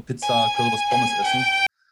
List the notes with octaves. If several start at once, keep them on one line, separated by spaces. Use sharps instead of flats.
G#5
G#5
G#5
G5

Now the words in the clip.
Pizza, Currywurst, Pommes essen,